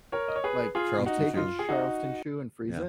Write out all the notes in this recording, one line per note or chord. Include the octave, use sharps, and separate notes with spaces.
A#4 C#5
D#5
C#5
G#4 B4
F4 G#4
D#4 F#4
D#4
F4
G#4
D#4 F#4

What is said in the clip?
Like Charleston you take chew. a Charleston chew and freeze Yeah.